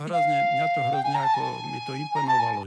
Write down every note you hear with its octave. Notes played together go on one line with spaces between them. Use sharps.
F5
G5
G#5
A#5
A5
G#5
A#5
A5
G#5